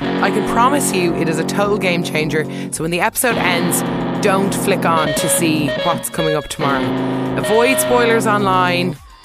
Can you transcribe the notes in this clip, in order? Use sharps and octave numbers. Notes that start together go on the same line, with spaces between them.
C#3 F#3 A#3
C3 F3 A#3
C#5
D#5
C#5
D#5
C#5
C#5
C3 F#3 C4 C5
D#5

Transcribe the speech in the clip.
I can promise you it is a total game changer. So when the episode ends, don't flick on to see what's coming up tomorrow. Avoid spoilers online.